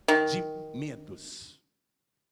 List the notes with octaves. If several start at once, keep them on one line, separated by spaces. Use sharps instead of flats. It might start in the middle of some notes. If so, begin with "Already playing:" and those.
D#3